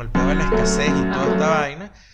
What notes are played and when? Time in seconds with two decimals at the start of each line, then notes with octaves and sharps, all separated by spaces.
0.15 F#2
0.52 F#3 A3
0.87 F#2
1.23 F#3 A3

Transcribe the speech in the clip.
el peo de la escasez y toda Ajá. esta vaina.